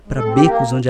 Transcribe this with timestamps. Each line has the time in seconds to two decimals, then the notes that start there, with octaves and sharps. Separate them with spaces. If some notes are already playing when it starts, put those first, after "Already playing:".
0.08 G#3
0.17 A4
0.26 C4
0.35 G4
0.44 A#3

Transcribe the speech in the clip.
para becos onde